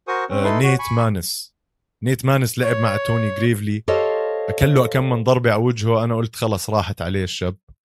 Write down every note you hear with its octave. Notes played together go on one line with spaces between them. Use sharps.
F#4 A#4 C5 G#5 C#6 D#6
C4 C#4
D#4 E4 A4 B4 C6
F#4 C#5
G#5 B5 C#6
C#5
G4 A4 C5 C#5 D#5 F5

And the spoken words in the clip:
آه نيت مانس. نيت مانس لعب مع توني جريفلي. اكل له كم من ضربة على وجهه أنا قلت خلص راحت عليه الشاب